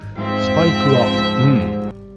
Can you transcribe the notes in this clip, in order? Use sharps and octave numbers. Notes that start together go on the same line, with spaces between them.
G#2 F3 C4 E5